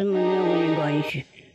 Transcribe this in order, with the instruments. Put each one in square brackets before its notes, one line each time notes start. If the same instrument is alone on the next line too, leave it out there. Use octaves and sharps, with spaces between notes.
[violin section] D4 D#4 G4 G#4 A#4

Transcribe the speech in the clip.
Комунизма много ни гонише.